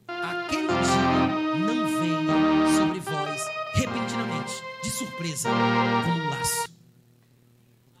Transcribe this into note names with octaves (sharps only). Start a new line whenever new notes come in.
F4
F4
D#4
F2 C3 G3 F4
G4
D#4
D#4
D#2 D#3 G3
G4
D#5
D#5
D#5
A#2 G3 C5
A#2 G3 A#4
C5
A#4
C5
A#4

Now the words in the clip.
aquele dia não venha sobre vós repentinamente, de surpresa, como um laço.